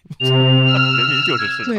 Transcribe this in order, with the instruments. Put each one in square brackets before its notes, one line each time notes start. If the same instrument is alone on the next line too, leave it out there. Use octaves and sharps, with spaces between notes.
[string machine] C3 [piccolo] F7
[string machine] E6 F6
[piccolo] G#6